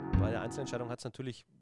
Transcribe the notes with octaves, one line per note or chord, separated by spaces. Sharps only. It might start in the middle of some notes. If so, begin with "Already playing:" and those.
Already playing: E2 C#3 F#3
F#2